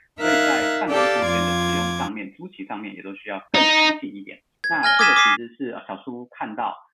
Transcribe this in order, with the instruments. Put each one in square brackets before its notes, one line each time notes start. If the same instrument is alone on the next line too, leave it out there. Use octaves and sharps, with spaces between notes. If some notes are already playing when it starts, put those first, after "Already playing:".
[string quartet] D#4 A#4 E5 F5 F#6 G#6
G4 A4 D5 F5 G5 A5
F2 F4 D6 G#6
[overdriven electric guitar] D#4
[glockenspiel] G#6
G#5 F6 A#6 G7
D6 D#6 G#6 B6 D#7 E7
D6 B6 C7 D#7